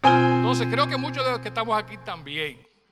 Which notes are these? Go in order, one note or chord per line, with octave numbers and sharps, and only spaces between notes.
B2 C4 F4 C5 G#5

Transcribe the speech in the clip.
Entonces, creo que muchos de los que estamos aquí también.